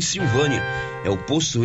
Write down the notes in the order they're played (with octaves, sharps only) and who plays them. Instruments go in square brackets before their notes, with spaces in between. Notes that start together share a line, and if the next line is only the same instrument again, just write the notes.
[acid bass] C3 [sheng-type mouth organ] G4 A#4 C5 [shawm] G5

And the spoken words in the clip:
Silvânia. É o posto